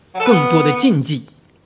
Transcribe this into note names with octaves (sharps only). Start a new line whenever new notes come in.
F#3
A4
B4
B3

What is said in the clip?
更多的禁忌，